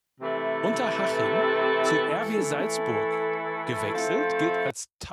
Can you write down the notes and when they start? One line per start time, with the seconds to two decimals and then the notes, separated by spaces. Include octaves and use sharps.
0.20 C3 E3 A3 E4 A4
2.06 E3 A3 E4 A4
3.93 F3 A3 C4 E4 A4